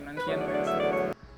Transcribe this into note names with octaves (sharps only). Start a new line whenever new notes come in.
B4
E2 D3 F#3 A3 C#5
D5
C#5
D5
E5
D5
C#5